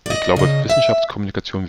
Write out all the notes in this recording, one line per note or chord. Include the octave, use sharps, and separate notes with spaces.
D5 D#5
C#3 D#5
E5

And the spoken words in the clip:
ich glaube, Wissenschaftskommunikation